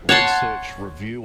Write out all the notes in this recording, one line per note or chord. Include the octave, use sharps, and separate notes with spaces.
C#5 F#5 A5 C6